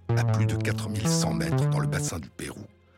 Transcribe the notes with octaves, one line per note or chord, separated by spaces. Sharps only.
A#2
A2
E3
C3
D3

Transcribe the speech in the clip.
à plus de 4100 mètres dans le bassin du Pérou,